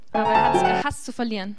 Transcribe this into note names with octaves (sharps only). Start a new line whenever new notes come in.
A3 G#5
A#5
D2 A5
G#5
F#3 G5
F#5